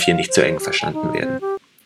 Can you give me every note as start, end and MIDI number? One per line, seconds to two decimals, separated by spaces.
0.02 0.22 77
0.28 0.57 72
0.59 0.76 67
0.79 0.88 80
0.94 1.20 63
1.21 1.40 60
1.41 1.54 67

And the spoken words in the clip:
hier nicht zu eng verstanden werden.